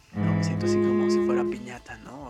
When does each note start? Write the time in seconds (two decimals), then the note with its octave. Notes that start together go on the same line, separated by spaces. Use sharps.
0.14 G#2 E3
0.61 G#3 F4